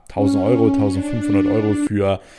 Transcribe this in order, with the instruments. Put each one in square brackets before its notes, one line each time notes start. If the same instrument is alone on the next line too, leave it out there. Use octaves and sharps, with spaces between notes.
[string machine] C#4
D4
D4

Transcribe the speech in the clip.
1000 Euro, 1500 Euro für